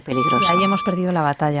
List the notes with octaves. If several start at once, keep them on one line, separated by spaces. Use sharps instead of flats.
D6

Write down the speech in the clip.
peligroso. Y ahí hemos perdido la batalla.